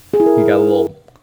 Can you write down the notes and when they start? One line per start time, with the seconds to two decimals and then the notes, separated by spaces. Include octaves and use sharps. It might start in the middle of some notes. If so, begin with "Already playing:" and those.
0.14 G#4
0.20 E4
0.26 A#4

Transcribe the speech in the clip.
He got a little